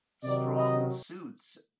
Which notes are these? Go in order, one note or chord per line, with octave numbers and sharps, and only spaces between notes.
C3 D#3 F#3 D5
D#5